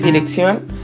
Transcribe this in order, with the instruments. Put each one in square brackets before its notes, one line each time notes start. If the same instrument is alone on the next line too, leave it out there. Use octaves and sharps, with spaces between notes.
[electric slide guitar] D#3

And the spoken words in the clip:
dirección